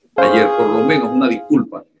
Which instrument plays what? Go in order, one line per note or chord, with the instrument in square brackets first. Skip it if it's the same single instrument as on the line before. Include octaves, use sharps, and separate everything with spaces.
[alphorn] G#4 [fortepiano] C5 C#6 [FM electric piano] F5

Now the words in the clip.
ayer, por lo menos una disculpa.